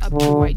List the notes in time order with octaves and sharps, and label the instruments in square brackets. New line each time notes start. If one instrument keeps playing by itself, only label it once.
[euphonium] D3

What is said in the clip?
up to white